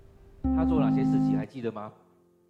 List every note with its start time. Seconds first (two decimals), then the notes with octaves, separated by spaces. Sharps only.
0.44 C#2 C4
0.76 D#3 G#3